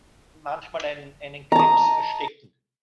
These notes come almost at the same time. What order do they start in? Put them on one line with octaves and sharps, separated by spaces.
A#5 A5 D#6